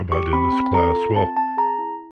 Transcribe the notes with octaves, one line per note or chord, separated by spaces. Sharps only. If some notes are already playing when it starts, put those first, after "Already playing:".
G4 C#6
C4 B5
C4
A4 A#5
F4
C4 A5
C4 A5
G#4 A#5
E4